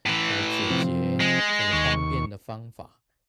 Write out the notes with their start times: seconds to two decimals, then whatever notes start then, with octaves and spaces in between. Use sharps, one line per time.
0.06 A2 E3
0.70 C3 F3 C4
1.20 G#3
1.73 D#2 C#6